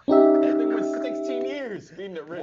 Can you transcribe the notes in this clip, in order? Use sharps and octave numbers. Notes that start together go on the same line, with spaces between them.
C#4 D#4 G4 E5